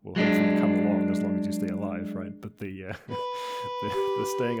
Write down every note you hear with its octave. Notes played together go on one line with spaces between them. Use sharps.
F#3 G#3 D4
B4
G4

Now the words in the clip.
will hopefully come along as long as you stay alive right but the uh, the the staying